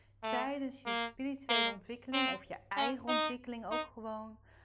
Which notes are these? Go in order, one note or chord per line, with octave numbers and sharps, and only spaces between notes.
A3
A#3
A#3
C4
C#4
D#4
D#4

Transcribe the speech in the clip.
tijdens je spirituele ontwikkeling of je eigen ontwikkeling ook gewoon.